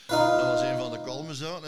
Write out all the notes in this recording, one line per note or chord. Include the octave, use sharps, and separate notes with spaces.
D#4 F4 B4